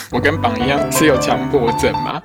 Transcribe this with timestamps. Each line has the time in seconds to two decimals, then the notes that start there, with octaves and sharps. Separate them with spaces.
0.12 G1
0.36 B3
0.60 D2 F#5
0.78 E5
0.83 C3
0.95 C5
1.08 D2
1.14 D5
1.31 C3 F#5
1.55 D2
1.67 A5
1.79 D2
1.94 A5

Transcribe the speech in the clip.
我跟榜一样是有强迫症吗？